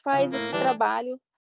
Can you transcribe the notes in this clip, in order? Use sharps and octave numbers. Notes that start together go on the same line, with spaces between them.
C#3 F3
A2 A#3
E3 G3 D4
D4